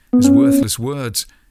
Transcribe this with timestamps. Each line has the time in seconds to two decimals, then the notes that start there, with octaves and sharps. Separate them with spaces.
0.13 B3
0.24 C#4